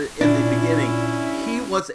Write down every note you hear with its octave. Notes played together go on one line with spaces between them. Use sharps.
A#2 C#4 D4 E4